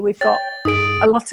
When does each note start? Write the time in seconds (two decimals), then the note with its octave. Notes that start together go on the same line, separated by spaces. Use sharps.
0.21 C#5 G5 A6
0.65 G2 D#4 G#4 D#6 D7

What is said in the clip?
we've got a lot